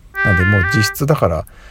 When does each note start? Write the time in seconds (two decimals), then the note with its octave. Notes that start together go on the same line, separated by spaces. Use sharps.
0.17 G4
0.40 F4
0.64 G4